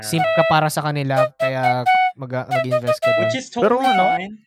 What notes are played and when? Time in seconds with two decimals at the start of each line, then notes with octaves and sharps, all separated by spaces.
0.18 F#5
0.24 E5
1.16 D#5
1.40 E5
1.63 F#5
1.86 F#5
2.51 F#5
2.55 E5
2.71 D#5
2.87 D#5
3.02 E5
3.83 G5
3.95 F#5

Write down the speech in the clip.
simp ka para sa kanila, kaya mag, mag-invest ka doon. Which is Pero totally ano, fine.